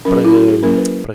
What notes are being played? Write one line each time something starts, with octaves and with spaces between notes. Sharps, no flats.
F#3 C#4 A#4
G#4
E4
F#4
G#4
F#3 A#3 C#4 A#4
B4